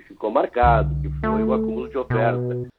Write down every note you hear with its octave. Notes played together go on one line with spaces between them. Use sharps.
C2 D3
A3
B2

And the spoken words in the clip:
ficou marcado, que foi o acúmulo de oferta.